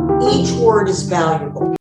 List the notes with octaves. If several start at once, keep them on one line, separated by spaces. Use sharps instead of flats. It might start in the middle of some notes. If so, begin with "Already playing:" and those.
Already playing: D#2 C#3 E3 E4 F4
G4
G#4
F2 C3 E3 G4
G2 D3
E3 F#4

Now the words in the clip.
each word is valuable